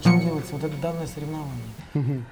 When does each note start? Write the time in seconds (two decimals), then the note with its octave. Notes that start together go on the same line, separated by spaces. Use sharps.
0.05 A#2 F3 F#3 C#7